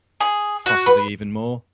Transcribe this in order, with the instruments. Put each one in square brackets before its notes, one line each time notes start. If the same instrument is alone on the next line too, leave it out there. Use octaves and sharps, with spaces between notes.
[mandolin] G#4
F#4
B4